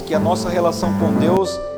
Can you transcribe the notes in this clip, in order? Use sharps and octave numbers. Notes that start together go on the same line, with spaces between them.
G2
A2
G2
A2
B2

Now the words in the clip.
que a nossa relação com Deus,